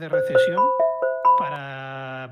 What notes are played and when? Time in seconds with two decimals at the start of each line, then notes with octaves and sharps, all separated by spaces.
0.13 C5
0.35 C5
0.57 B5
0.80 E5
1.02 C5
1.25 B5